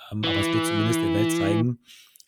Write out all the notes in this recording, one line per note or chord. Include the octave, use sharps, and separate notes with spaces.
E3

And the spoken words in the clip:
Ähm, aber es wird zumindest der Welt zeigen,